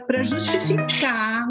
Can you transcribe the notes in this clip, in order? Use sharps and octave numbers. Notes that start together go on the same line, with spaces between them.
G#2
G#2 D#4
A3 E4
D#3
B3 D#5